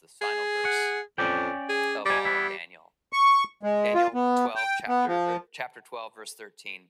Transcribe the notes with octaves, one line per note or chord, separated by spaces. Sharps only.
G#4
F#5
F2 C#4 D5 G5
G#4
G3 D5 G#5
B3 E4
C#6
G#3
F4
B3
G5
B3
F3